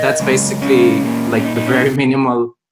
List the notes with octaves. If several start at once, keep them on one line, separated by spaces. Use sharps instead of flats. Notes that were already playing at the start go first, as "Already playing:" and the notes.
Already playing: A#4 D#5
F#2 C#3 G#3
C#4
A#2 A#3
C#4
D#4
D#4
C#4
D#4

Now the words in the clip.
That's basically like the very minimal